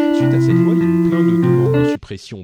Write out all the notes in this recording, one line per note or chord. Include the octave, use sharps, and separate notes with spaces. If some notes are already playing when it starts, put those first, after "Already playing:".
Already playing: D4 E4
C3
F3
F3
F3
C3 F4
A4
D4